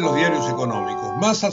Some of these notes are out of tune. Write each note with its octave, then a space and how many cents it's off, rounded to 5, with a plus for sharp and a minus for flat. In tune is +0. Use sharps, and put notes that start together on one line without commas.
G3 +0 F4 +0 A4 +0
F#4 +15 G5 +25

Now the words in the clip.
los diarios económicos. Massa